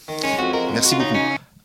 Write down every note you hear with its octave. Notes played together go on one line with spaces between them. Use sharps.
D#3
G#3 C#4
F2 F#4
G#3 A#4
G#3
F#4
F4
C#3 D#4
C#4 D#4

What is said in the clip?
Merci beaucoup.